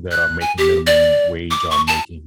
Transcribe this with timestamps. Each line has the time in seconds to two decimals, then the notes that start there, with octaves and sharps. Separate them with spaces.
0.11 F#6
0.41 G#5
0.58 G4
0.87 D5
1.51 D6
1.71 C#6
1.88 A5